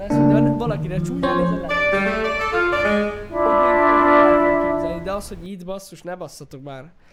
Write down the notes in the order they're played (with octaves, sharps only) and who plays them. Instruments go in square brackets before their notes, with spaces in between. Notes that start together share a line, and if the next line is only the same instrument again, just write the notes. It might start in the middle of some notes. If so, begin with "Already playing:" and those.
[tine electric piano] C#3 A3 A#3 D4
D#3
F3
F3 C#4 C5 C#5
[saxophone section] D5
G3
A3
D5
A4
F4
D5
G#3
[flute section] D4 E4 F4 E5